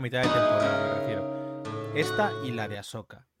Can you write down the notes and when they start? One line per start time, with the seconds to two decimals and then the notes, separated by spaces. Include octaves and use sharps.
0.23 G#3 B3 D#4 E4 F#4 G#4
0.60 C#3 A#4
1.65 A2
2.02 F#4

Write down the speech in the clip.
mitad de temporada, me refiero. Esta y la de Ahsoka.